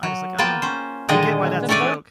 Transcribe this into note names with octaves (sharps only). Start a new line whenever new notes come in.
F#3
A#3 B3 F4 G5 A5
C#4 C5
A#2 D3 D#3 G#3 D#5
A3 C#4 C#5 D5 G#5